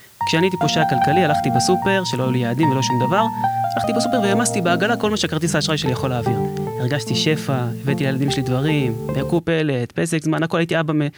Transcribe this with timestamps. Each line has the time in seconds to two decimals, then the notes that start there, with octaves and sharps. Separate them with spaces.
0.21 G2 A#5
0.61 F3 A#3 F5
0.82 G5
1.02 G2 G5
1.29 F5
1.42 F3 A#3
1.56 G5
1.82 A#2 A#5
2.23 G3 A#3
2.63 A#2 A#5
2.90 A#5
3.04 G3 A#3
3.17 A5
3.43 A#2 G5
3.64 F5
3.84 A3 C4 D#5
4.04 F5
4.24 A#2 A#4
4.65 A3 C4
5.05 F2
5.45 D3 G3
5.86 F2 A4
6.26 D3 G3 G4
6.66 A#2 A4
7.07 F3 A3
7.47 A#2
7.87 F3 A3
8.28 D2 G4
8.68 D3 A3 A4
9.09 D2 C5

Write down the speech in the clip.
כשאני הייתי פושע כלכלי הלכתי בסופר שלא היו לי יעדים ולא שום דבר הלכתי בסופר והעמסתי בעגלה כל מה שכרטיס האשראי שלי יכול להעביר. הרגשתי שפע הבאתי לילדים שלי דברים בקופלת פסק זמן הכל הייתי אבא